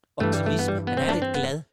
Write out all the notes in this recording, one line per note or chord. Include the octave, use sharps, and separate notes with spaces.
G2 E3 A3
G3
A3
B3
G3
B3
C4
D4
C4
B3